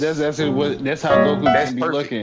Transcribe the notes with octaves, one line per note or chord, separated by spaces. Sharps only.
A#2 G3
A#2 G3 C#5 D#5
E5 F#5